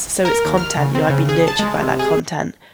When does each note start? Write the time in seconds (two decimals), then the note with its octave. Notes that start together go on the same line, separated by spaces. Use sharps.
0.25 A#4
0.45 D#2
0.57 F6
0.77 C#3
0.95 C4
1.10 C#3
1.29 G#4
1.47 A5
1.59 G#3
1.81 C3
1.99 G#4